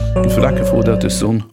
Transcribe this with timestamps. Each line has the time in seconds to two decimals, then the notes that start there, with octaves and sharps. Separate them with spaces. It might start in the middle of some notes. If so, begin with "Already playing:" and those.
Already playing: A1 A2 D5
0.16 F#3 C#5
0.39 C5
0.50 F#3
0.85 F#3